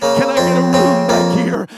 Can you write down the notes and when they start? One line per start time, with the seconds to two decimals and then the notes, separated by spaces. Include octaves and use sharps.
0.02 C#3 A#3
0.37 F2 C4
0.73 C#3 C4
1.09 F2 A#3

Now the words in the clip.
Can I get a room back here?